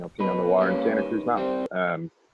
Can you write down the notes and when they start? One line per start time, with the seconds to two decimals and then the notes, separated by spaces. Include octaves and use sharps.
0.20 B2 B4
0.59 G3 A#3 C#4
0.98 D#3
1.37 G3 C4